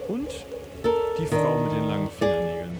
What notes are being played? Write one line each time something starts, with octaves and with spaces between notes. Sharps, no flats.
A4 A#4
D#3 D4
G#4 D5